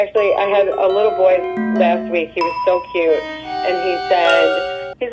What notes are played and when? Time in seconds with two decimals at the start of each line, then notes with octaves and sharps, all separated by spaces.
0.17 C#6
0.38 G4
0.54 G#4
0.72 E6
0.90 F5
1.09 F#4
1.31 F#4
1.44 F#4
1.57 A3
1.76 E5
2.41 B5
3.09 D#4
3.45 G4 F#5
4.25 C#5 F6 F7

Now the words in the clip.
actually I had a little boy last week. He was so cute, and he said. He's